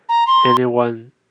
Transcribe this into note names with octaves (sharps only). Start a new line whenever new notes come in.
A#5
C6